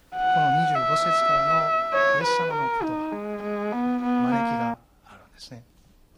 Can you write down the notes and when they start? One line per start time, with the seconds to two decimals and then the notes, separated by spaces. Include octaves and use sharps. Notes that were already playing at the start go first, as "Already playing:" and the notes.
0.15 F#5
0.76 E5
1.94 C#5
2.23 B4
2.53 A#4
2.83 D#4
3.12 G#3
3.42 G#3
3.72 B3
4.02 B3
4.31 A#3